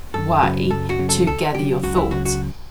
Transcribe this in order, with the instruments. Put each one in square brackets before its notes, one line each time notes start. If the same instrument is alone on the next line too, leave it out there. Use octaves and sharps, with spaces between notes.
[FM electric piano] F#2 [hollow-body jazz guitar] A4
[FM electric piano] C#3 F#3 [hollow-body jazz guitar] B4
[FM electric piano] F#2 [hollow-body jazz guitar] A4
[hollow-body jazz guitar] F#4
[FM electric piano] C#3 F#3
[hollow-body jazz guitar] A4
[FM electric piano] C#2 [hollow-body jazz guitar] A4
[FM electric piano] C#3 F#3 [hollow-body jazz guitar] G4
[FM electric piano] C#2 [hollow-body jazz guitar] F#4
[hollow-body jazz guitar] E4
[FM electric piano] C#3 F#3 [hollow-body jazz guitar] F#4
[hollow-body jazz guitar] F#4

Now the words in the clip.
way to gather your thoughts.